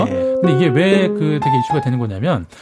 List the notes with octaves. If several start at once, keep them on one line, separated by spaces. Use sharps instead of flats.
C4
F#4
G#3
A5
G#5